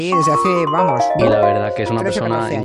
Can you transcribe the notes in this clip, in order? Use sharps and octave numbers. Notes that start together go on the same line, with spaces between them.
C#4 C#6
C#6
F4 A#4 C#6
D#6
F#4
C6
A#4 C#5 A#5
G#5
D#4 F5
D#5
G#4 C5 C#5
D#5
F#4 F5
C5
F4
C5
F4